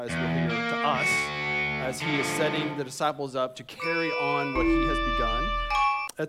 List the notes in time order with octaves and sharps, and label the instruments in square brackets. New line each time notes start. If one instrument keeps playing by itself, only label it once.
[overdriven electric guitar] E2
A#3
D2 F#4
D3 F3
[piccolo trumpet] B4 [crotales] D6 C#7 D7
[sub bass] E1 [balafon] E4 [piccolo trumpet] D5
[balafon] G#5 C#6 [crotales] D6 D7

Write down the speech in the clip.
as we'll hear, to us, as he is setting the disciples up to carry on what he has begun at